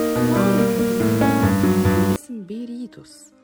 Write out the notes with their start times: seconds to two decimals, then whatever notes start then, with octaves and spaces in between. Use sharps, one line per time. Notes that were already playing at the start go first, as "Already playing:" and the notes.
Already playing: A#3 D#4
0.15 B2
0.36 G3
0.58 A#3
0.79 A#3
1.00 A2
1.21 C#4
1.42 G2
1.63 F#3
1.85 G2